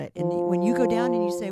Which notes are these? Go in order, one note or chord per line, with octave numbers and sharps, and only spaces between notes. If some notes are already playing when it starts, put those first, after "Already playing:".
F3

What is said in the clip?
it. And when you go down and you say,